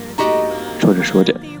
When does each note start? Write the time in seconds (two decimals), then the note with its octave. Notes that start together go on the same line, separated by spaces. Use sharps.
0.18 D#4 F#4 G4 D#5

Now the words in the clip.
说着说着，